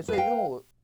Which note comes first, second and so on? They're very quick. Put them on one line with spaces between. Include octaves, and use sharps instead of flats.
B4 F5 G5